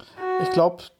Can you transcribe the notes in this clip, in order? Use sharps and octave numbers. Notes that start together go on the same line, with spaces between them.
F#4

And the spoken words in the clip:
Ich glaube,